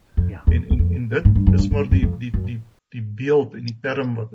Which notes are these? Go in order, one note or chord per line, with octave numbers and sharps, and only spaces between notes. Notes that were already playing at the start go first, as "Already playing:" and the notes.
F2
E2
E2
F2
G#2
G2
F#2
G2
G2
F#2
F2
F#2